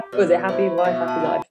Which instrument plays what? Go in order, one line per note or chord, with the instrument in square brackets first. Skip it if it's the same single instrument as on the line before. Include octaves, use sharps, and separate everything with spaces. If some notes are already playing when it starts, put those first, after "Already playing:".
Already playing: [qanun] G4
[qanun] B2 [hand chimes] B4 D5
[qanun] A3 E4 [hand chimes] C5 E5
[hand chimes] F5
[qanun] B2 [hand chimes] E5 G5
[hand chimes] F5 A5
[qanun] A3 E4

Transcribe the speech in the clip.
Was it happy wife, happy life?